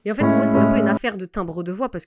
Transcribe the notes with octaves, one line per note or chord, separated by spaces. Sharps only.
A2 G#3 C#4 E4
A2 G#3 C#4 E4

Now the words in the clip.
Et en fait, pour moi, c'est même pas une affaire de timbre de voix, parce